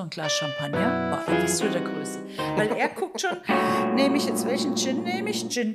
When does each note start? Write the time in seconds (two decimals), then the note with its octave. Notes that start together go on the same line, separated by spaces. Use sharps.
0.23 D5
0.73 F#2 B2 F#3 B3 E4
1.28 F2 E3 F#3 E4 F4 G#4
1.61 G3 C4 D#4 F#4
2.38 D2 D#3 D#4 C5
3.49 G2 A#2 A3 F#4 C#5